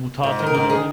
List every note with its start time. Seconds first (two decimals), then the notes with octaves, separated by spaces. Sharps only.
0.23 G#2
0.39 D#3
0.46 A#4
0.54 G#2
0.70 D#3 G#4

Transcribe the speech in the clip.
bu tatil döneminin